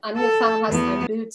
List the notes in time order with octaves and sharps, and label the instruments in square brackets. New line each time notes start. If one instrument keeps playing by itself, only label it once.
[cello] A4
E2 B3